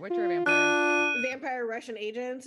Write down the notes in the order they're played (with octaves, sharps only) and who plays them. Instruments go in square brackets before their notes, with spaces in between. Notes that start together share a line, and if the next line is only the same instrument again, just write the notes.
[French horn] F4
[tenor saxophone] D4 [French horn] F4 [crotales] F#6 D#7